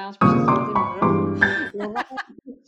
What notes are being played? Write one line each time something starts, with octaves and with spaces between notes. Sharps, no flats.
F1 D#2 C#3 F3 A#3 C#6 D#6
C6 D6
B5 C#6
G2 E3 G#3 B3 C6 D6
G6 A6